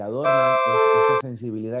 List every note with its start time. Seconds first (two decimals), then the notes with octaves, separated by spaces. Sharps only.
0.24 C5 E5 D6
0.72 A4